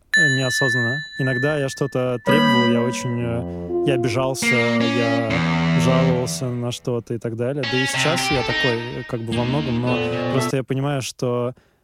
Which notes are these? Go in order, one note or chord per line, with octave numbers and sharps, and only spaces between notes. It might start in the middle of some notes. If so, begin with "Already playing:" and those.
A6
G3 A#3 B4 C#5 B5 G6
F2
F4
A#3
C#4
E2
C#4
C3
G4
A4
D#4
A#3 D#4
F2 A#2 B3
B2
A4 E5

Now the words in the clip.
неосознанно. Иногда я что-то требовал, я очень, я обижался, я жаловался на что-то и так далее. Да и сейчас я такой, как бы во многом, но просто я понимаю, что